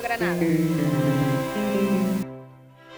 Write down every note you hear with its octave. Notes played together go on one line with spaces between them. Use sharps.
F3
E3
D#3
D3
C3
C#3
C#3
G#3
G#3
G3
F#3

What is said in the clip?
Granada.